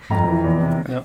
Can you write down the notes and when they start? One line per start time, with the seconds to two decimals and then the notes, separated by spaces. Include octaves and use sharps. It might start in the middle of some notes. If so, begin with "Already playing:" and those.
0.11 F2 A#5
0.27 E3
0.44 E2
0.61 C3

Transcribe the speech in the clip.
Ja, ja.